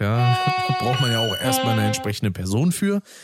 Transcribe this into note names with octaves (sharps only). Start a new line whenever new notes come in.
F#4
F#6
C4